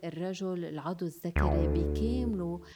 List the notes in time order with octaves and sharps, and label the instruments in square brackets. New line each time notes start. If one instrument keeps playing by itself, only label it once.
[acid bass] D2